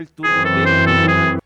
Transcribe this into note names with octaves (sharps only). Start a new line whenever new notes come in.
F#2 E3 C4 G#4
A4
C5
A4
G#4